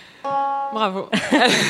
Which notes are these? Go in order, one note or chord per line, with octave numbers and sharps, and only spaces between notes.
C#4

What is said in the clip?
Bravo.